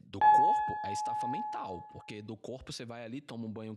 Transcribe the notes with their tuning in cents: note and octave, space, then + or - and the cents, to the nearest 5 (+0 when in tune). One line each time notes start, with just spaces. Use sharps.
G#5 +35